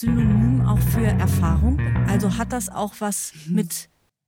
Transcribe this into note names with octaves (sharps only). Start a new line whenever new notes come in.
B1 E3
D3
B1
E3
B1
B1
B1 E3
E3
B1 F#3
F#2 F#3
E3
C#3
F#3
D2 G3
C#3
A#2
B1
A#3